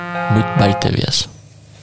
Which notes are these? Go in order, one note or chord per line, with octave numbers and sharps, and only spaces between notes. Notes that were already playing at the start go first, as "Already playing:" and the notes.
Already playing: F3
C5 F5 G#5
G#4
C5 F5 G#5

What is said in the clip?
moet buite wees.